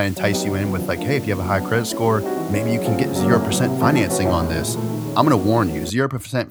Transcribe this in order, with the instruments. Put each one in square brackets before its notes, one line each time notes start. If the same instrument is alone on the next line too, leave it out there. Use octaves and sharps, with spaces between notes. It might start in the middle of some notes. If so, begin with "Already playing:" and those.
[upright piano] F#3
B3 D#4 G4
C#3
F#3 B3 D4 F4
F3
A3 D4 F4 A#4
C#3
F3 A#3 C#4
F#3
B3 D4
A3
C#4 E4
G3
C4 D#4 F#4
E3
G#3 C#4
F#3
A3 C4 F4 G#4
C#3
F#3 A#3
A2
F#3 B3
C3
F3 A3
A3
C#4 F#4 B4
A2
E3 G#3
A#2
F3 A3
D#3
G#3 C#4
F3
A#3 D#4 F#4 A#4
E3
A3 C#4 F#4 B4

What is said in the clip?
and entice you in with like hey if you have a high credit score maybe you can get 0% financing on this i'm going to warn you 0%